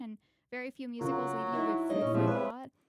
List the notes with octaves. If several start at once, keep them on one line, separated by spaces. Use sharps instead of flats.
C#3 F#3 F4 A#4
D#4 E4
G3 D4 D#4 C#5 D#5
A#2 C#4 E4
F3 G#3 C4 G4 E5
B4 C#5 F5